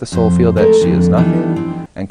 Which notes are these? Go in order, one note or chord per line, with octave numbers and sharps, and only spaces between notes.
F2 C5
G#3 A3 A4 A#4
F2 D3
E3 G3 B3 D4 D#4
C4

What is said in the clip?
the soul feel that she is nothing and